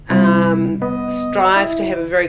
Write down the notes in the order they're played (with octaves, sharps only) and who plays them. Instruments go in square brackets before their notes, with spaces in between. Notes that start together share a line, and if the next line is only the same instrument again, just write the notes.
[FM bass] C3 [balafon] G3 [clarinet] E4
[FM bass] B3 [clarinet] D#5
[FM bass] E4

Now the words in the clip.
um, strive to have a very